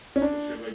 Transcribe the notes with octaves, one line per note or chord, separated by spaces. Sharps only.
C#4
D4